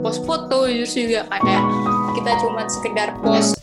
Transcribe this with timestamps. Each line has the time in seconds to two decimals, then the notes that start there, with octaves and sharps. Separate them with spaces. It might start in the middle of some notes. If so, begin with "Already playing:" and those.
Already playing: D#3 F#3 B3 D#4
1.40 B2 G#3 D#4 C#6
1.56 B5
1.63 C#6
1.86 D#6
2.08 B5
2.32 A#5
3.21 A#2 G#3 C#4